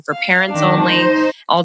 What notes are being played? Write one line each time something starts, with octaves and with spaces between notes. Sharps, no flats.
F5
D#3 D4
D#4 C5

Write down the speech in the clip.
for parents only. All